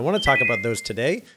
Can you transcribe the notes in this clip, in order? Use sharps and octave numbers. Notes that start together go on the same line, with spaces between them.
G7
B6
D#7
C7